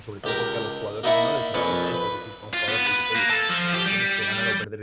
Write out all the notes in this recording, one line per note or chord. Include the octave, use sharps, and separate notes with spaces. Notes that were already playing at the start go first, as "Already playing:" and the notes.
C#2 G4 A#4
A#3 D#4 E4 D5 E5 F#5
F2 A#2 B4 G#5 C#6 D6
B4
F4
B3
B4
A#3
A4
F3
G4
G3